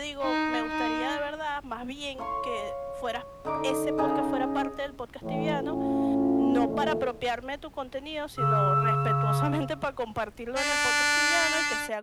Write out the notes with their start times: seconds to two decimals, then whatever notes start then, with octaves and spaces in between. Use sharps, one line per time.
0.21 D#4
0.66 D#4
2.18 C#5 F5 C6 C#6
3.45 D3 D#4 D6
3.98 C#3 D#4 G#4
5.22 A2 E3
5.61 A2 C#4 F4
6.67 E2 A#2 D#3 A3
8.38 C#3 E6
10.57 D4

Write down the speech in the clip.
digo, me gustaría de verdad, más bien que fuera, ese podcast fuera parte del podcast tibiano, no para apropiarme de tu contenido, sino respetuosamente para compartirlo en el podcast tibiano y que sea